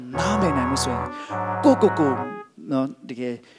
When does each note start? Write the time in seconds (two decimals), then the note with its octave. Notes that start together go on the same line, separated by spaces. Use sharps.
0.13 E2 B2 F#3 C#5
0.99 D4
1.28 G#2 F#3 D4
1.86 F#4
2.15 G#4